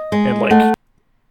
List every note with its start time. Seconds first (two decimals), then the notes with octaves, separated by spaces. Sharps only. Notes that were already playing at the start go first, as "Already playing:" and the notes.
Already playing: D#5
0.12 G#3
0.50 A3 F#5